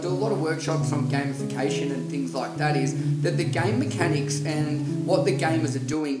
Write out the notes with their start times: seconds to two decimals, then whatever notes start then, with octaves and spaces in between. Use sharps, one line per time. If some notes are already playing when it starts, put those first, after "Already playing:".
Already playing: D3 D4
0.09 C#3 C#4
0.67 D3 D4
0.81 B2 B3
1.10 C#3 C#4
1.39 G#3 G#4
1.58 D4
1.69 E3 E4
2.56 D3 D4
2.70 E3 E4
2.85 C#3 C#4
3.00 D3 D4
3.33 A3
3.43 B2 B3
3.57 A2 A3
3.72 G#3 G#4
3.91 C#4
4.01 D3 D4
4.55 B3
4.60 C#3 C#4
4.79 D4
4.89 E3 E4
5.18 C#3 C#4
5.32 C#3 C#4
5.47 B2 B3